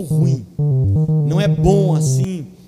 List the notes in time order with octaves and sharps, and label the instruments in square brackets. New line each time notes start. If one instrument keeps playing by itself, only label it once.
[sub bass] D#3
C3
D3
C3
G2
D#3
D#3
D3
D#3
D#3
D#3
C3